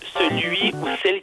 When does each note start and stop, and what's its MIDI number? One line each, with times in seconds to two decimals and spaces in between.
0.16 0.29 67
0.16 0.29 72
0.16 0.29 73
0.16 0.29 77
0.16 0.29 81
0.16 0.29 86
0.30 0.40 46
0.30 0.40 55
0.30 0.40 60
0.30 0.40 63
0.30 0.40 67
0.44 0.55 53
0.44 0.55 74
0.61 0.70 55
0.61 0.70 56
0.61 0.70 58
0.61 0.70 59
0.61 0.70 65
0.61 0.70 66
0.73 0.84 50
0.73 0.84 66
0.86 0.95 60
0.86 0.95 68
0.86 0.95 70
0.86 0.95 77
0.86 0.95 79
0.86 0.95 80